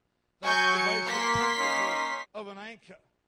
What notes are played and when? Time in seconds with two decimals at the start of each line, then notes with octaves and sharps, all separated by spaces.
0.44 F#3 G#5 C#6 G6
0.75 C#7
1.07 A#3 C6 B6
1.58 A#3 C#4 D#4